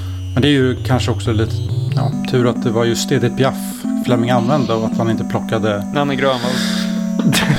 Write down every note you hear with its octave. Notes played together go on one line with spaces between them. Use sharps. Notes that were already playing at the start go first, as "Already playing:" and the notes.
Already playing: F#2
G2
F#2 A2
F#2 A2
G2
F#2 A2
G2 B2
A2 C3
B2 D3
G3 B3
A3 C4
G3 B3
A3 C4
A3 C4
G3 B3
F#3 A3
F#3 A3
B3
F#3 A3
A3
G3 B3
F#3 A3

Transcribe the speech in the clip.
Men det är ju kanske också lite ja, tur att det var just Edith Piaf Fleming använde och att han inte plockade... Nanne Grönvall.